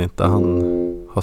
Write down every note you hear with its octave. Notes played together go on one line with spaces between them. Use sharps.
F2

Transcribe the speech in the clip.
inte han har